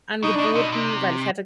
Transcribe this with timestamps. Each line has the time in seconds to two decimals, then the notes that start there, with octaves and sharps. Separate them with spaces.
0.23 B2 D#4
0.35 B2 D4
0.46 D#4
0.55 C3
0.63 B2
0.72 C3